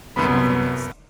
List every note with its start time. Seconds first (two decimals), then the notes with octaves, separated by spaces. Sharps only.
0.16 C2 F#2 B3 B5